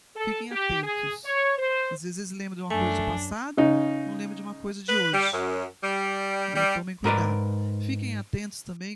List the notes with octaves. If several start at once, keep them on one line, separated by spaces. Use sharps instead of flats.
A4
G4
G#4
C#5
C5
F#2 A3 D4 G#5
C#3 D#4
B4
G3
F#2
G3
G3
G#2 A#4 B4 D5